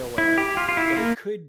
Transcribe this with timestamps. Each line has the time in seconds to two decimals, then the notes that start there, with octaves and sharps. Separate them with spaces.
0.18 E4
0.38 G4
0.57 F4
0.69 F4
0.77 E4
0.97 A#3